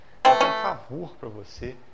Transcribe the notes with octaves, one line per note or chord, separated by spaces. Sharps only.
E3 A3 C4
C#4